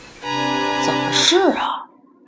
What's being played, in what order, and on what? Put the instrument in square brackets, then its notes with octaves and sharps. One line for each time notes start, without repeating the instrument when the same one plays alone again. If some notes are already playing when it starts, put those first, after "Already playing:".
[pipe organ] C3 D4 G#5 [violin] B4 A#5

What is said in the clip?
怎么试啊？”